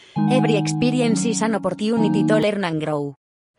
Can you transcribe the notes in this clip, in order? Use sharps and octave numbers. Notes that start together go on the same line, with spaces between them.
D#3 G#3 D#4 G#5
F#5
G#5
F#3 C#4
A#5
D#3 F#3 A#3 D#4 G#5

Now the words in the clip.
Every experience is an opportunity to learn and grow.